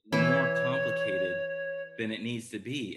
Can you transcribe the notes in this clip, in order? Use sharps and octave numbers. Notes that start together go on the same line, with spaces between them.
E3 E4 C#5